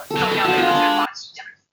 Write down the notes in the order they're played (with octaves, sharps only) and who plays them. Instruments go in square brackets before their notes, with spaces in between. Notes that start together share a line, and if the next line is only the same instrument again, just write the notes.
[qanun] A4
[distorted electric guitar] F#3 [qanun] B4
[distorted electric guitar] G#3 [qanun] A4
[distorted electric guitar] F3 [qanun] F#4
[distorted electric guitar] G#3 [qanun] D4 F4
[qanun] D4